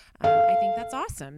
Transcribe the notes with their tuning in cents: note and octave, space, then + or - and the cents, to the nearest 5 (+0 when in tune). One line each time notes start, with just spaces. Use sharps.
A4 +0 F5 -20